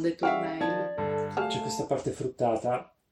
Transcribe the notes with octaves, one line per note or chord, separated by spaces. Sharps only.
C#3 G3 F#4 E5 F5 G5 F6
D#3 F3 D5 A5 G#6
G2 D3 A4
F#3 G3 A3 G#4 F5 A5 F6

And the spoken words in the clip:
de Tourneil. C'è questa parte fruttata